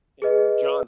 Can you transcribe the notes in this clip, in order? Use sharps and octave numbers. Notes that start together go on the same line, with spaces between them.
G#4 B4 D#5